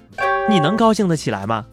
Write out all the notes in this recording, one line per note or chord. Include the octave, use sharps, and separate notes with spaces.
G4 C#5 G5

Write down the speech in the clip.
你能高兴得起来吗？